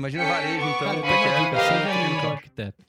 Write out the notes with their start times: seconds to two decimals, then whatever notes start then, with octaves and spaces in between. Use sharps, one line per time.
0.16 C#4 A4 G5 B6 C#7
0.58 B3 C#6 D6
1.03 C5 F5 G#5 B5 C#6 D#6
1.52 G4 A#4 B4 D#5 F5
1.88 C#5 D5 G#5 B5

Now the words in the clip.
Imagina varejo, então, Cara, como é tenho que uma era. dica, um seja pequeno amigo do arquiteto.